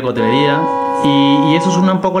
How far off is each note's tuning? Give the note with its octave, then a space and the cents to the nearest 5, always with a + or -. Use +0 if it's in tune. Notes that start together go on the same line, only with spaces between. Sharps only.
C#4 -20 B4 -20